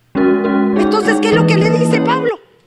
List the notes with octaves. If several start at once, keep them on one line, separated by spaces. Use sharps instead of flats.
G#3 C#4 F#4 A#4
G#3 C#4 F#4 A#4
G#3 D#4 G#4
G#3 D#4 G#4
E3 A#3 E4 B4
E3 A#3 E4 B4
C#4 G#4 C#5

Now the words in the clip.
Entonces, ¿qué es lo que le dice Pablo?